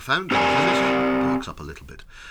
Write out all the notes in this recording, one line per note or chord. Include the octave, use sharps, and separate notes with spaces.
C4 G4 A#4 B4 D5 G#5